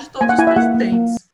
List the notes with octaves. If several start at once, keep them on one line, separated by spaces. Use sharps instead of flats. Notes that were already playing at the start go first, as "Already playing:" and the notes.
A#3 G#5
F#5
E4 G#5
E5
A#3 F#5
A#3
A#3